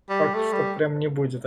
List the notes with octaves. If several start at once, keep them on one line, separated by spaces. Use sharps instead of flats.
G3
A3
G3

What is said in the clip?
так, что прям не будет.